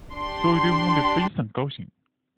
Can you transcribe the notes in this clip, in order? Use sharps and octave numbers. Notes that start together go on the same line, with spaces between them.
D4 G4 C6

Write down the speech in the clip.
所有的梦都非常高兴，